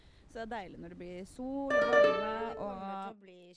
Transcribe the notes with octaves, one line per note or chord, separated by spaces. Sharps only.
D5
A#4
D5
A4